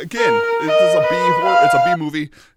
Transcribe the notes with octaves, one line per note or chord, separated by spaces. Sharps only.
A#4
D#5
B4
F5